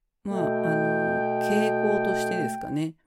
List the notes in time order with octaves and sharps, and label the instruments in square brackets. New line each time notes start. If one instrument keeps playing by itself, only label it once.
[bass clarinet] B2 [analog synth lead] A3 [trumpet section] G5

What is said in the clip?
まああの、傾向としてですかね。